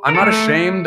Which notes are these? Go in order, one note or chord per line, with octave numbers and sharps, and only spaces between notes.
A#4
A4
A3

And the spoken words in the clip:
I'm not ashamed.